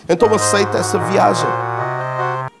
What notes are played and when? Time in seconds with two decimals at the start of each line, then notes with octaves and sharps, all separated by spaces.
0.20 G#2 D#5
0.40 C5
0.59 F#4
0.80 F#4
0.99 A#2 D#5
1.19 C5
1.38 F#4
1.58 F#4
1.78 C3 D#5
1.98 C5
2.18 F#4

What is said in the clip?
Então aceita essa viagem.